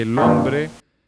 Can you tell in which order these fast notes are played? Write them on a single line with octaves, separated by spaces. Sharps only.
D#3 A#2 G2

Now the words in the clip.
el hombre,